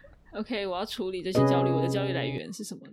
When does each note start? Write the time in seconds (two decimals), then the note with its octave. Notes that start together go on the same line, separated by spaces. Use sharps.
1.35 C3 C#4 G#4 B4 D#5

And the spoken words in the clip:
，OK，我要处理这些焦虑，我的焦虑来源是什么？